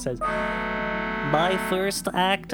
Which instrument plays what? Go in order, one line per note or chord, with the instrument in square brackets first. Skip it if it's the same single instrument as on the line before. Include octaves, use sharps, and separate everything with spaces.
[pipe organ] F#3 A3 [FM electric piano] D#5